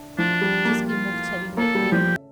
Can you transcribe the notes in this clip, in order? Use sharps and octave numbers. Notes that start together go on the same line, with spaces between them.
F3 D4
G3
A#3
F4
A#3 A4
G3
F3 G4